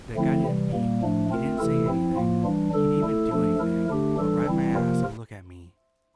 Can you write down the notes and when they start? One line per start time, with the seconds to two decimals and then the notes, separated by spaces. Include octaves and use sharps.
0.15 D3 F3 A3 C4 E4
0.44 C3 E3 G3
0.73 A#2 G3 A#3
1.02 A2 F3 A3 D4
1.30 A3 C4 F4 A#4
1.58 C3 E3 A3 E4 A4
1.88 F3 C4 E4
2.16 A2 F3 A#3 F4
2.44 E3 G3 D4
2.74 D3 G3 D4 A4
3.03 A3 E4 A4
3.32 F3 A3 D4 A4
3.59 F3 A3 E4 A#4
3.88 D3 A3 D4 G4
4.17 E3 G3 D4 A4
4.46 E3 G3 C4 E4
4.74 C3 F3 A#3 F4 A#4